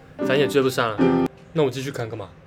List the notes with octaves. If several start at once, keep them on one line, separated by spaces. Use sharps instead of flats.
C3 G3 D4
E2 C3 F3 C4 G4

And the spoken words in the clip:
反正也追不上，那我继续看干嘛